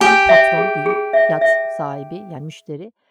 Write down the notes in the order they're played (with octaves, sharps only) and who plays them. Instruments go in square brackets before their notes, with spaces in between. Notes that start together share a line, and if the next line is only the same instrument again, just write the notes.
[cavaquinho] G4 [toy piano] G#5
[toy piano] E5
G#4
G#4
E5
E5